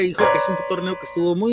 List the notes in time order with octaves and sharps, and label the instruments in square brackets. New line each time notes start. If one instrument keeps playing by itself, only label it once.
[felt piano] B4 C#5 D5 A#5 C6 G#6